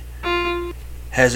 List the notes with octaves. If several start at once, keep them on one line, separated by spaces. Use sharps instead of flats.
F4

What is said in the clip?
has